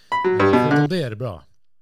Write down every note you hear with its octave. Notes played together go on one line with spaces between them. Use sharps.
B5
F#3
G2
B2
D3